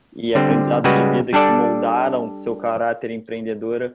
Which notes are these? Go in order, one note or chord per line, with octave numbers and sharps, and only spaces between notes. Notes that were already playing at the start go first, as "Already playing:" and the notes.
D3 G3 C4
C#3 G3 G#3 F#4 B4
G3 D4 A4 D5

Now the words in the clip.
e aprendizados de vida que moldaram seu caráter empreendedora.